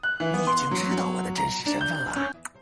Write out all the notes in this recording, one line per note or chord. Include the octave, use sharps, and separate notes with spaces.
F#6
E3
B3
C6
F#3
F#3
A#5
D4
G6
C#4